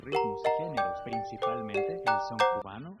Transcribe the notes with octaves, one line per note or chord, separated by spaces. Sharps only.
G4 A#4 F#5 A#5
A#4 D#5 F#5 A#5
D5 G5 D6 G6
G4 D5 G5
A4 C5 G5 D6
G4 D5 F#5
D5 G5 A#5 D6 F#6
C5 F#5 A#5 D6 G6